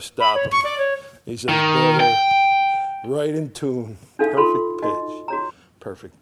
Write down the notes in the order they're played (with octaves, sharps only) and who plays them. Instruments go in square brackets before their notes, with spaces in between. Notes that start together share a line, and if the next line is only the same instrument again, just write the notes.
[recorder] B5
C#5
C#6
D5
C#5
[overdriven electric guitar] D#3
G5
[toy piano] D4 D#4 A4 E5 F5
F4 A4 B5 C6
D#4 F#4 D#5
F#4 C#5 A#5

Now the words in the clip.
stop them. He says, "Boy, they're right in tune, perfect pitch, perfect